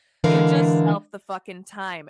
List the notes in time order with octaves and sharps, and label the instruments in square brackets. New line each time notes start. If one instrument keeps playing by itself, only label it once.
[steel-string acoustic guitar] D3 E3 G#3 D4 A#4 F5